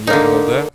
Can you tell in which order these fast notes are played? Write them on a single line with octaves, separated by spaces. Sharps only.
D#4 A#3 D3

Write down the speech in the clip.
Я думал, да.